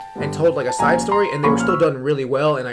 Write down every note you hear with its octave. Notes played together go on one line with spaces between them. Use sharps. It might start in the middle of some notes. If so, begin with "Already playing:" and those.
Already playing: G5 A5
G2 D3 G3 B3
A5
C2 A#2 F3 A#3 C#4 G#5 A#5
A#5 C6
C2 A#2 F3 A#3 C#4 B5 C#6
F6
E6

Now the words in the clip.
and told like a side story, and they were still done really well, and I